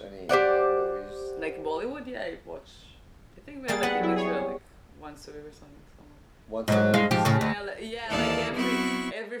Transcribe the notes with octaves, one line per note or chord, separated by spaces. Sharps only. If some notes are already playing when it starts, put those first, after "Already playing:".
G4 C5 D5 F#5
G3 A#3 G#4 A6
B3 F#5
F#3 E4
G#4 C#5
G#2 F#3
G2 G#3 F5
G#2 F3 G4
A2 C#3
D2
D#2 E3 A#3 A4 D5 A5
F#3 B3 C4 E4 F#4 C#6